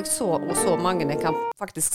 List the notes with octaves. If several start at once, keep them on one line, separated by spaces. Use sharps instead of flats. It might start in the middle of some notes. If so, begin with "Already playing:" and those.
Already playing: D#4
D3 G3 D4
G4
A2 G3 A#3 A4
F2 D#3 A#3
A#4